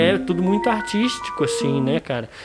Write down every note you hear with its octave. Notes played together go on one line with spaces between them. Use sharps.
C4
F4
A#5
B6
F#6
D6
B5
A#4
A#3